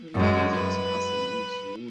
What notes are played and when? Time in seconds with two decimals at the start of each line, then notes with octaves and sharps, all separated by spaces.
0.15 F#2 G#3
0.53 B4